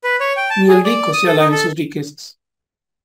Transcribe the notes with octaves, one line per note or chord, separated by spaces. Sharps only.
B4
C#5
G5
A5
G#4
D5
D#6
A4
D#4
A4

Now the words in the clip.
ni el rico se alabe en sus riquezas.